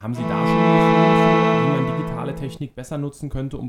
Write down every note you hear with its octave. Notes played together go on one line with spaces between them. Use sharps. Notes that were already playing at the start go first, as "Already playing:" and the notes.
E3 A3